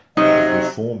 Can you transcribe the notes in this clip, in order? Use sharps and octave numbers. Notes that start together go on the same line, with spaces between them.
C3 F#3 D#4 D#5